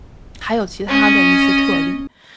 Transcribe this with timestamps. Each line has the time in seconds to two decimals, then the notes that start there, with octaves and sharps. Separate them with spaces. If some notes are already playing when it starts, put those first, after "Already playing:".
0.89 C#4 D#5